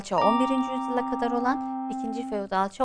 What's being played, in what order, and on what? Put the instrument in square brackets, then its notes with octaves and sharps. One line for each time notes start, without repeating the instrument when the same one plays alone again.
[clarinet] C4 [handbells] A#5 D6